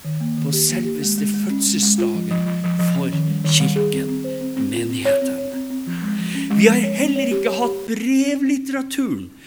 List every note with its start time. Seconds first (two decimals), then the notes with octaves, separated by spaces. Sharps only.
0.04 D#3
0.21 A#3
0.37 D#3
0.53 G4
0.69 A#3
0.85 G4
1.02 G#3
1.18 G#3
1.34 G#3
1.50 C#4
1.66 G#3
1.82 G#3
1.98 F4
2.15 F3
2.31 F3
2.46 F3
2.64 F3
2.79 F3
2.95 C#4
3.12 D#3
3.28 G3
3.44 D#3
3.60 G3
3.76 G#4
3.93 C4
4.08 C4
4.24 C5
4.41 C4
4.57 C4
4.74 F4
4.89 C4
5.05 C#5
5.22 C4
5.38 C#5
5.53 C4
5.70 C4
5.87 F3
6.02 G#3
6.19 F3
6.35 C#4
6.50 G#3
6.67 F3
6.83 C#5
6.99 C4
7.16 C#5
7.31 G4
7.48 C#5
7.64 G4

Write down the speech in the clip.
på selveste fødselsdagen for kirken, menigheten. Vi har heller ikke hatt brevlitteraturen